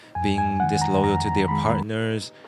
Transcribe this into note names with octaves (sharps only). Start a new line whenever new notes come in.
F2 G#5
G#5
D#3 G#3 F#5
A#5
F2 A#5
A#5
D#3 G#3 B5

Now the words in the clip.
being disloyal to their partners,